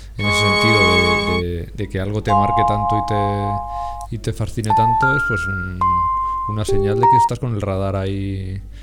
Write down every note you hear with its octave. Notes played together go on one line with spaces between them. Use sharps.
G#3 C#6
F5 G#5 C6
A5
F6
C6
G4
A#5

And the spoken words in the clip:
en ese sentido de, que algo te marque tanto y te, y te fascine tanto, es pues una señal de que estás con el radar ahí